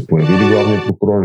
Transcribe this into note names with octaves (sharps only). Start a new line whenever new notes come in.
F#4 D5 A5